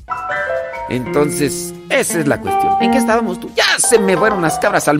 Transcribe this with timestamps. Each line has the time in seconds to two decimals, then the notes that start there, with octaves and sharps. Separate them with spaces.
0.08 F#5 B5 E6
0.29 D5 F#6 G6 A6 B6
0.46 C5 E5
0.72 A#5 C#7
1.06 F3
2.10 A3
2.47 G4
2.80 A#3
3.84 G5
3.97 A#4
4.17 C4
4.31 G4
4.49 F#5
4.64 D#5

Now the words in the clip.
Entonces, esa es la cuestión. ¿En qué estábamos tú? Ya se me fueron las cabras al